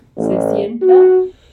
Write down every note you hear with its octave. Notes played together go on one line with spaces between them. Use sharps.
A1
F#4